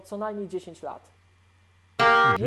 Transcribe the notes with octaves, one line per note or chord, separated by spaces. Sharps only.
A#3 G4 A#4